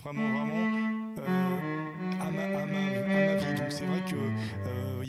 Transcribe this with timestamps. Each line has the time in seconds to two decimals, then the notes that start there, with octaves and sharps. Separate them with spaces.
0.16 A3
0.52 A3
1.25 F#3
1.61 D#3
1.98 F#3
2.33 G3
2.70 G3
3.06 G3
3.42 D3
3.79 F#3
4.16 A2
4.52 G2